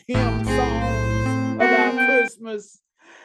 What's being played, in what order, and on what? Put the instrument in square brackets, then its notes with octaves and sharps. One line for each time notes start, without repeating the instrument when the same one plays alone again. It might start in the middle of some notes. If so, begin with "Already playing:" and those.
[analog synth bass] G#1 [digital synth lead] A2 [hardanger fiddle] G4
[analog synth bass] B1 [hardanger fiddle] C4 G#4
[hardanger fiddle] C5
[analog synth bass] C4
[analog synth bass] B3 [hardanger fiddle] C4 A#4 [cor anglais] F#4
[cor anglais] G5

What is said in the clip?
hymn songs about Christmas,